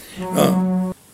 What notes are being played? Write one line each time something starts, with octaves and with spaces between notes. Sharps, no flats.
F#3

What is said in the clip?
آه.